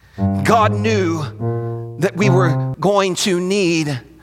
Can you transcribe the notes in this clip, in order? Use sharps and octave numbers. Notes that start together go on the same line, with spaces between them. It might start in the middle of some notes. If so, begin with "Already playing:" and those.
G2
G#2
A#2
C3